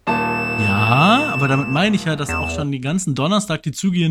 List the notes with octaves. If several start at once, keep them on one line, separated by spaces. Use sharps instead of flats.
D#1 A#2 A5 E7
E2 E7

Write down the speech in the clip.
Ja, aber damit meine ich ja, dass auch schon den ganzen Donnerstag die Züge hier